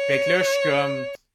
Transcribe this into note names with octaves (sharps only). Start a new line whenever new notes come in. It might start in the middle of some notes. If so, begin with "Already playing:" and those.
Already playing: C#5